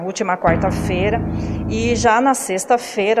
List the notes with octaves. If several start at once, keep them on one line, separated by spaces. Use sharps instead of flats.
A1 E2 G#2